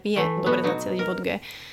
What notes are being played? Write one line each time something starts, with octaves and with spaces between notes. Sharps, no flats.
E3 A3
B2 B3 F#4
B2 F#3 D#4
A#4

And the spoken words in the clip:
vie dobre zacieliť bod G,